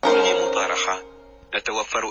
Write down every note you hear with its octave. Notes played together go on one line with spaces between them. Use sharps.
C#4 A#4 C5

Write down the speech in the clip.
كل مطارحة. نتوفر